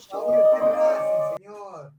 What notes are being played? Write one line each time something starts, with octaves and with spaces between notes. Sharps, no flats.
G#3
D5
D#5
C4 D#4 D5
D#5
D5
C#5
G#3 D5